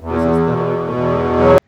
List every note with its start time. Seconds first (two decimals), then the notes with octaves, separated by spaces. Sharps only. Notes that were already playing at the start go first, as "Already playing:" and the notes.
0.01 E2
0.47 B2
0.93 E2
1.39 F#3